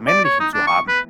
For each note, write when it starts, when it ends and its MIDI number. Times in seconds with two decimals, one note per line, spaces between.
0.07 0.22 74
0.25 0.40 73
0.40 0.48 63
0.54 0.63 62
0.67 0.81 85
0.88 1.00 71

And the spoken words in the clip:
männlichen zu haben.